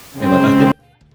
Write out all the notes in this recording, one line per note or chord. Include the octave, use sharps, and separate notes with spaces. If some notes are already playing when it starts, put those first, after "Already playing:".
C#3 G#3 C4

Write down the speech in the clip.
me mataste.